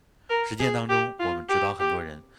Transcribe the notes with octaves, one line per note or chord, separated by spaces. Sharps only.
A#4
G#4
G4
F4
G4
G4